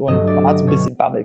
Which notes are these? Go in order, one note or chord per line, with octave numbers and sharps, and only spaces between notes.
G2 D3 F#3 A3 D#5
D5
D#5
B2 G3 B3 C#5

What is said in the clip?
Und man hat so ein bisschen Bammel.